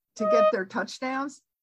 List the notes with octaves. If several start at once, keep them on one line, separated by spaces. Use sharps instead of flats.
D#5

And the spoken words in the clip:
to get their touchdowns.